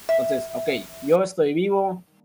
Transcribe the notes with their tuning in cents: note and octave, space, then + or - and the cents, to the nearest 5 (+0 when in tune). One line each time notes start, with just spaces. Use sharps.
E5 -5